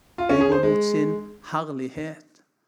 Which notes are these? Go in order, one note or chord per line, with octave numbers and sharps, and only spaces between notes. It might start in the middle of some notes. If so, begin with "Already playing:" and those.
F4
C#4
G#4
C5
G#3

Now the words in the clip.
Det går mot sin herlighet.